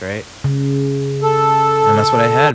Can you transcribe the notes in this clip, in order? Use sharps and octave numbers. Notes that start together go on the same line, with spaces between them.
C#3
A4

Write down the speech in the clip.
right? And that's what I had,